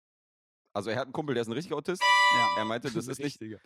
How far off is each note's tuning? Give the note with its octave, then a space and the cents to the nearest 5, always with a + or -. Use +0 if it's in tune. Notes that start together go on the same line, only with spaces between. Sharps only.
D5 +0 B5 +0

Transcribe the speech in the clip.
also er hat einen Kumpel, der ist ein richtiger Autist. Ja. Er meinte, das ist nicht,